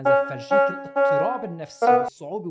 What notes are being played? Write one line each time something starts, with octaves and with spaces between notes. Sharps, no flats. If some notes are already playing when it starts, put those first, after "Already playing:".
C#4
C#4
C#4
A#3
B3